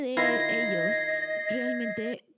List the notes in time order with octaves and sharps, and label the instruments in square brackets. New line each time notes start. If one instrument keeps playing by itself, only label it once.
[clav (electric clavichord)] D#3 E4 F4 [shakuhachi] D#5 [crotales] G#6 A#6 C7